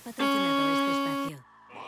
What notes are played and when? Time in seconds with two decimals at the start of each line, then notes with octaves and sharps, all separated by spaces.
0.19 C#4